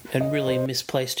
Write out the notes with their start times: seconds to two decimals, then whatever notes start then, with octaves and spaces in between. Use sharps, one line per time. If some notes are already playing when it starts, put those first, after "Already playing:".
0.21 D#5
0.47 C5